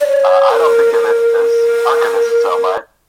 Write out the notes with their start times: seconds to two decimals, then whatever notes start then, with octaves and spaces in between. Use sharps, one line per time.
0.01 D5
0.08 C#5
0.50 A#4
0.94 A#4